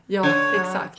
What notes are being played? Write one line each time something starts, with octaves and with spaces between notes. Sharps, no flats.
D3 C#5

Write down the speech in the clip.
Ja, exakt.